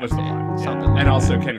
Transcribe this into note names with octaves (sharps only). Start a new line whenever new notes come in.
G#2 D#3
F#4
F#3
C#4
G#2 D#3
G#2 F#4
F#2 F#3